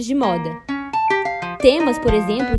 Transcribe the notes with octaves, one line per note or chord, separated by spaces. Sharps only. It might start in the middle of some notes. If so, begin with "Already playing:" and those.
A#3
C#4
A5
G4
F5
F3
D5
D#4
F3
B3